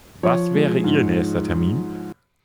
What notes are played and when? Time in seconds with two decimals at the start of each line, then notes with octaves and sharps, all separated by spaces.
0.23 F3 C#5
0.55 G#3
0.84 G#2